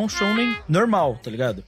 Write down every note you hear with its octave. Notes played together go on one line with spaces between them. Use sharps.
F4
G#4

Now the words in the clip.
um shonen normal, tá ligado?